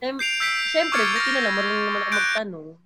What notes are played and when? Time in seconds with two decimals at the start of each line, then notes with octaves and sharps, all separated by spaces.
0.19 G6 C7 D7 F7
0.40 E6 G6 B6 C7 D7
0.92 C#6 D6 F6 G#6 A6 C#7
1.16 F6 A#6
2.12 F#6 G6 D7